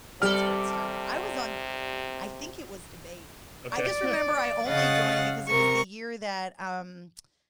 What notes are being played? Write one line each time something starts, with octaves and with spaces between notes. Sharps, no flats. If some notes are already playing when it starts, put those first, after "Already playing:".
C3 G3 A4 D5 F6
D5
C#3 D#5 F5 F#5 A6
C3 A#4 C#6